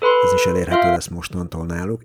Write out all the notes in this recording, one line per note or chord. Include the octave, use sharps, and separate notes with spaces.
A4 B4 B5 C6
F4 E5 F5 C6 F6